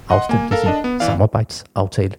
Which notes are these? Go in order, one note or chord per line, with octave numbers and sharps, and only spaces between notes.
D#5 F#5 C6
A#3 G#5
A4 A#4 F5
D4 D#5 A5
B3
E3 D5 F5